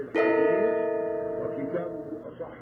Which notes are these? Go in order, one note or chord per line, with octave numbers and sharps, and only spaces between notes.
E4 A4 A#4 D#5 E5